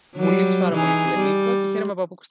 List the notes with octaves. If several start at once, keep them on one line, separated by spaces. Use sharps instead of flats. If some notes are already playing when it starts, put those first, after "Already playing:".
F#3 G3
E3 D#4 G#4
G3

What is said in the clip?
Μου λείπεις πάρα πολύ, φίλε Νίκο, και χαίρομαι που ακούω.